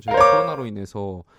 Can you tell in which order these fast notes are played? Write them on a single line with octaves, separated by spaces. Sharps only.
F5 A#4 C5 C#5 D6